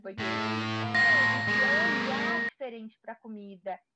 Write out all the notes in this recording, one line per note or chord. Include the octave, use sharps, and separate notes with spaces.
A2
A2 F4 A#6
G#3 A#3